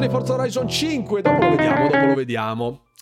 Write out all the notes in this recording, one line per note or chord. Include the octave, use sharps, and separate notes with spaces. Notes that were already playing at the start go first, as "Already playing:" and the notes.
Already playing: C2 B2
E2 B2
G1 F2 C3 D#3 D4
F4
D#4
C#4
D4
D#3 C#4